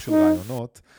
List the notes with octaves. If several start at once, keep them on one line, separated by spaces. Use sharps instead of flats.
D#4